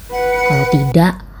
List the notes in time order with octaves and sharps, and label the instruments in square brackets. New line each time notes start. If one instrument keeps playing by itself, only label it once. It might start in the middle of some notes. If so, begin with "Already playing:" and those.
[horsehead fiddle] B4 [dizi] F#5